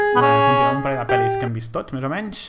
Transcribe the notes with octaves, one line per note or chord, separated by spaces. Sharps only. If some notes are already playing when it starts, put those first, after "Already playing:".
Already playing: G#4
B3
C#4
G4